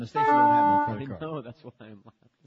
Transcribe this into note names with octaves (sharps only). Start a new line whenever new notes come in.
A4
D4
D4